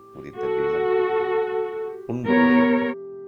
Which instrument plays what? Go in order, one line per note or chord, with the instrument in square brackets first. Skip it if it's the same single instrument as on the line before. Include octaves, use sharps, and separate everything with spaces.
[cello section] F#4 [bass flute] A4
[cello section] B3 A#4 C#5